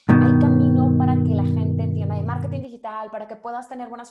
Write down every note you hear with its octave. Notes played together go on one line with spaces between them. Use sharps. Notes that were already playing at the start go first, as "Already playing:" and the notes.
G2 B2 D#3